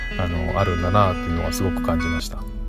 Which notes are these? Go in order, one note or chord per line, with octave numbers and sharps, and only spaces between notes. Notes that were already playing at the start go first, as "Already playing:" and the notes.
Already playing: G#6 B6 D#7 F#7
G#3
G#3
F#3
F#3
G#3 D#6 F#6 D#7 F#7
G#3
B3
G#3
B3
B3
G#3
B3
C#6 F#6 C#7